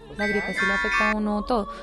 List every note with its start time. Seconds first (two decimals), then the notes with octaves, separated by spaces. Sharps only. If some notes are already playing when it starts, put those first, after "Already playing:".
0.19 G6 B6 C#7
0.56 C#6 F6 G6 A6 C7
0.92 C#6 D6 G6 A6 C#7 D#7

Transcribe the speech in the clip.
la gripa sí le afecta a uno todo.